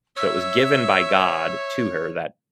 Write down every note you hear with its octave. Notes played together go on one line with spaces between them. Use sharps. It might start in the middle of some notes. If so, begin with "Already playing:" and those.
C#5 E5 E6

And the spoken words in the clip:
so it was given by God to her. That